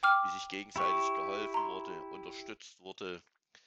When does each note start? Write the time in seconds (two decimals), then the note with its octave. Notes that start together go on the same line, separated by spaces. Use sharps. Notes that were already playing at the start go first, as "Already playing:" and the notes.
0.03 G5 D6 F6
0.76 E4 G4 C#6
1.54 A#5 C6